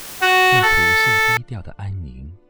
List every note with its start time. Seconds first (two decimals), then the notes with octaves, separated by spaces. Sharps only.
0.22 F#4
0.62 A4